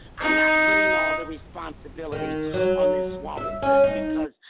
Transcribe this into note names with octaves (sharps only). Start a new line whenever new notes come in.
D#4
D#3
F#3
E5
C#4
D#4